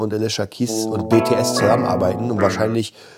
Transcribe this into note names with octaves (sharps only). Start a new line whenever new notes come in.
A2
B2 A3 E4
A1 F2 C#5
F#2 A2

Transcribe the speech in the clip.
und Alicia Keys und BTS zusammenarbeiten und wahrscheinlich